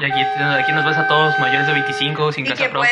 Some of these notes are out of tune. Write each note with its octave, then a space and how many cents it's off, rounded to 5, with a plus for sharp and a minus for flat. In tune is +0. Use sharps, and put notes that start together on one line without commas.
G#4 +0 G5 -20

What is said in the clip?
Y aquí, aquí nos ves a todos mayores de 25, sin y casa que propia.